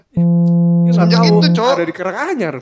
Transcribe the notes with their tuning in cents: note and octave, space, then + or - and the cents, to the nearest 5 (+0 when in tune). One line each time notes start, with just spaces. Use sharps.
F3 -35